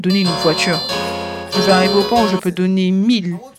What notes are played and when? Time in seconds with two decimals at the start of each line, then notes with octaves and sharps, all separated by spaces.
0.10 D5
0.25 D2 D3 F#3 F5
0.41 D5
0.58 F5
0.73 D5
0.89 F2 F3 G#3 B3 C#5
1.52 C#2 C#3 F#3 A3 D5
1.69 F5
1.85 D5
2.01 B4
2.16 F#3 A3 C#5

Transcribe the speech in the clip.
donner une voiture. Je vais arriver au point où je peux donner 1000.